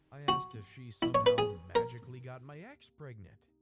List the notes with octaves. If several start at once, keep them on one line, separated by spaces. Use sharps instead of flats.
F#4
E4
C#5
B4
G#4
A#4